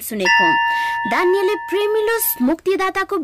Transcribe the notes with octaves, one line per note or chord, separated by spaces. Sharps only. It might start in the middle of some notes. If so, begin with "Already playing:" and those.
A#5 A6 B6 F7